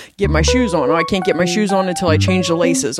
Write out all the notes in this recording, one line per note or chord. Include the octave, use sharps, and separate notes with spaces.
D2
B4
C#6
F#5
F3
G5
G2
C#5
C4